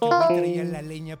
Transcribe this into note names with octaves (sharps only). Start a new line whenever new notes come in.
A#3
F4
E4
F3